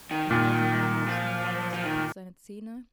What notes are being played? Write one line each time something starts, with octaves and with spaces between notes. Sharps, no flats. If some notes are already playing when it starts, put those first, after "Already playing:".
D#3
A#2 D#3
F3
F3
D#3